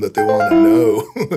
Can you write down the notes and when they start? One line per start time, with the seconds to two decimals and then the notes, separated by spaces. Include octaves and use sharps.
0.18 G5
0.29 C5
0.40 F5
0.51 E4